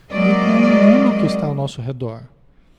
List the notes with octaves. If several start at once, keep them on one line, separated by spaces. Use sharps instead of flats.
F#3 G#3 A#3 C4 D5 D#5